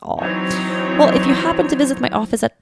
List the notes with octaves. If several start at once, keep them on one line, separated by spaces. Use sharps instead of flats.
E3 F#3 C4 D#4 C#5